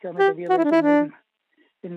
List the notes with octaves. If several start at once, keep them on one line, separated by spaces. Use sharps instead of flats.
G4
F#4
E4
D4
E4
D4